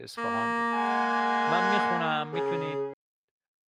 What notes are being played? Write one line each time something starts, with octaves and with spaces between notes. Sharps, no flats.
A#3
G#3 F#5 G#5
C#3 G#4